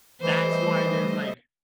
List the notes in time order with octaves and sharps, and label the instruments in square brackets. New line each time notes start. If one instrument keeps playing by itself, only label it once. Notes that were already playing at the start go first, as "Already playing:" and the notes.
[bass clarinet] E3 [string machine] G3 A3 D#5 [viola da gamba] C5